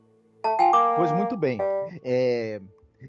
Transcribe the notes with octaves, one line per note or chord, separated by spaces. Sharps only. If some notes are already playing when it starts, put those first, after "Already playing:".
A3 A5
F4 G5 G#5
A#3 D6
G3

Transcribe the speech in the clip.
Pois muito bem. É,